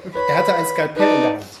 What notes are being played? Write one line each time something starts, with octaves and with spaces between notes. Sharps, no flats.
B4 C#5 B5
D#4 B4 D5 A5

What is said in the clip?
er hatte ein Skalpell in der Hand.